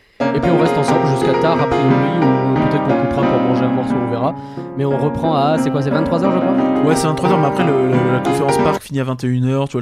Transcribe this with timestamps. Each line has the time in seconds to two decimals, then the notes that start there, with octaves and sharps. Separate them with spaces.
0.20 C3 A#3 C#4
0.43 C#4 F4
0.54 F3
0.59 A#4
0.65 F4 G#4
0.88 C3 G4 A#4
1.21 F3 G#4
1.34 A#4
1.46 G#4
1.55 C3 A#4
1.71 F4 G#4
1.88 D#3 G3
2.22 C3 G4 A#4
2.56 D#3 G3 D#4 G4
2.89 A#2 C#4 F4
3.17 F4
3.23 G3 C4 D#4
3.56 A#2
3.90 G3
4.23 C#3
4.57 F3
4.90 C#3 A#3 C#4
5.24 F3 C4
5.53 A#3
5.57 C3 C4
5.80 C4
5.91 G3 A#3 C#4
6.24 C3 C4 D#4
6.41 C#4 F4
6.58 G3 D#4 G4
6.75 F4 G#4
6.91 C3 G4 A#4
7.25 D#3 G3 G4 A#4
7.59 C3 F4 G#4
7.92 D#3 G3
8.25 C#3 F4 G#4
8.48 G4 A#4
8.59 G3